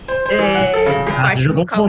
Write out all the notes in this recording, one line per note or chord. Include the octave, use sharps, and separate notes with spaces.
C5
C5
E3
F#5
A4
C#3
E2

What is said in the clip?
é, de ah, parte vocal.